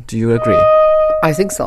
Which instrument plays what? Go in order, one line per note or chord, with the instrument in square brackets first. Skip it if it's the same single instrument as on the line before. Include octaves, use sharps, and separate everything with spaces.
[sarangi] D#5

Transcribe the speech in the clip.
Do you agree? I think so.